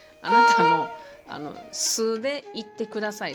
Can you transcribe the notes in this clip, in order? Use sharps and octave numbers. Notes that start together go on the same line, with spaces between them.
A#4